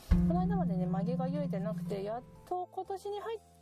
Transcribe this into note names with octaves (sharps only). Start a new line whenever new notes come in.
D#3 F3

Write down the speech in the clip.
この間までね曲げが言えてなくてやっと今年に入っ